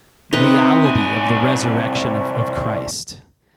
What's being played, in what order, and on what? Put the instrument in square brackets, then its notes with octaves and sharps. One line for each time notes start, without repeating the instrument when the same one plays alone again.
[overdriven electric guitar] C3 C4 [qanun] D#4 B4
[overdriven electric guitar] C2 G#5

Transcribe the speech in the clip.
reality of the resurrection of, of Christ?